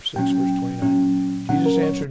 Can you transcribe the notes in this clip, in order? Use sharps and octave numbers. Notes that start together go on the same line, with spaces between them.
A#2 F#3 C#4 G5
A#2 F#3 C#4
A#2 F#3 C#4 F#5
A#4
C#5